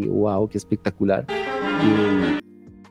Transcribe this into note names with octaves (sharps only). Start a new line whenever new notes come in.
A3 G4 G#4
C4
F#2 G3 F4
D#3 G#3 D4
A#3 B3
F#3 G#3 D4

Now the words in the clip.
wow, que espectacular. Y um,